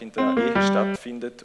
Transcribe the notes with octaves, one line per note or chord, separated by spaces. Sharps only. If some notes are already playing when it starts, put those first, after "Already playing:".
C4
A#3
G3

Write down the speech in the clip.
in der Ehe stattfindet